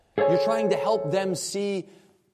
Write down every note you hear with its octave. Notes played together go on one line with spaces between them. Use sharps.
G#4 A4 C5 C#5 G#5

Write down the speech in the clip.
You're trying to help them see